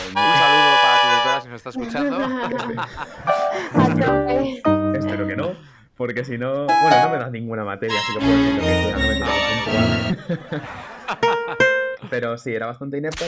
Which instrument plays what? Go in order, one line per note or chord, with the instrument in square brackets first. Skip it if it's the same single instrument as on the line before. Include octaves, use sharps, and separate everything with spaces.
[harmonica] B4 D5 G#5
[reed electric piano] D5 E5 F#5 G5 D6
G#2 E3 A#3 D4
C#2 D4 G4 D5
G2 G3 D#4 D#5 D#6
[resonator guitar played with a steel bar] E4 [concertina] G#5
[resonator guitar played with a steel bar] F#3 D#5 F#5
[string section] A#5 C6 E6 G#6
A#1 A2 C#4 G#4 A4
F2 D#4 A#4 D#5 A#6
C#2 C4 C#5 A#6
D5 A5 A#5 C#6
F2 A2 D#3 A#3 E5 F6
[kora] A#4
C5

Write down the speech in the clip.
Un saludo para tu tutora si nos está escuchando. espero, espero que no, porque si no, bueno, no me das ninguna materia, así que puedo decir lo que quiera, no me tiene ah, que puntuar. Pero sí, era bastante inepta.